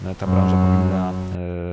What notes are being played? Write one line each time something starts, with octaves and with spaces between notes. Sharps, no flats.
F#2 F#3